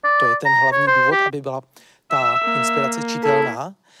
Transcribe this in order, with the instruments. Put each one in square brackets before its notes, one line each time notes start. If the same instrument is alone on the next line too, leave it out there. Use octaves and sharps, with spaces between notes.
[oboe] D5
A#5
C#5
C5
G4
[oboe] E5 [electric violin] E6
[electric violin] A#3
[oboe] E4 [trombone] A4